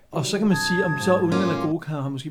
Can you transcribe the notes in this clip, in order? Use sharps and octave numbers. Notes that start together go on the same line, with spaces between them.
D#3 F#3 G3
B1 F#2 A5 D#6 G#6
G#2
F#2 A2 D#3 A#3 C#4 F4 C6 D6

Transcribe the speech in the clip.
Og så kan man sige, om vi så er onde eller gode, kan have måske